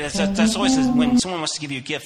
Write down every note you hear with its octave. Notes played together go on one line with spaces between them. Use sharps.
G3
A3
C4
C4
B3
B3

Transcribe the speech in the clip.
That's, that's always a, when someone wants to give you a gift.